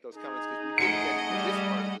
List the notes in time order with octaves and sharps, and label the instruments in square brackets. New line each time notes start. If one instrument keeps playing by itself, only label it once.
[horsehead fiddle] D#4 [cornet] G#4
[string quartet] A3 D#5 F#5 [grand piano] C#7
[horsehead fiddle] G3